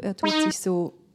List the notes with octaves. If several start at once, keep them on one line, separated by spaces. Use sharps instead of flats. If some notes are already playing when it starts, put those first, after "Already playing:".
D#4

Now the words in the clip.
Er tut sich so